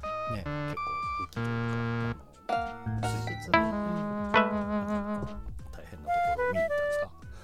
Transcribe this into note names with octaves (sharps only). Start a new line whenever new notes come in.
D#5
D3
D6
A#2
A#3 F5 F#5
A2
F#4 A#4 F#5
G5 B6
A3 E4
G#3
A3 B4 E5
F5
B4
E5
D5